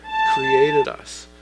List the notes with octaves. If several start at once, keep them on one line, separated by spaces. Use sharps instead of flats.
A5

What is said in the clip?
created us